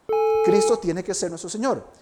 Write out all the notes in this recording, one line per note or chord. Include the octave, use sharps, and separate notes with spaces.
A4 G#5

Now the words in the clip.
Cristo tiene que ser nuestro Señor.